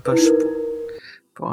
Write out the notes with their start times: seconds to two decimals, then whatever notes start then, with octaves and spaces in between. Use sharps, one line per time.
0.05 B4
0.12 E4
0.18 D#4
0.25 A#4